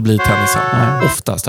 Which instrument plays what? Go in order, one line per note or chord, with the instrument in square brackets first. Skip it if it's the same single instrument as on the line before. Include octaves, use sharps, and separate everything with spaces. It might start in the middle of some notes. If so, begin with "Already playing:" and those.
[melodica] F#4 C#5 [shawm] C5
[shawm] A4
[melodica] E4 E6 [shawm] C5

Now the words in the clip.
blir i tennisen. Nej. Oftast.